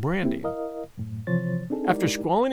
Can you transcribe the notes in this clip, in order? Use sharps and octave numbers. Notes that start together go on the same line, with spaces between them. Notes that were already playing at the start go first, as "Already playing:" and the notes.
A#3 C4 E4 G4
E4 A#4 D#5 F5
F#2 A2
C3 E3 F3 C5 C#5 A6
C4 D4 D#4 G#4 A4
G#3 D#4 E4 G4 A#4 D5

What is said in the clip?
branding. After squalling